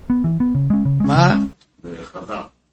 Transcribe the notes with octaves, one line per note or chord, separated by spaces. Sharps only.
B3
E3
B3
C#3
G#3 C#4
C#3
G#3 C#4
C#3
G#3 C#4